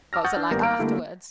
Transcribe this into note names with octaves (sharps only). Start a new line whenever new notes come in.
A5 D6 E6 F6 A#6
F#5 C#6 D#6 G6 A6
D4
G#1 G3 A#3 B3 A#4 A#6
F5 D7
D3 G3 A3 A#3 E4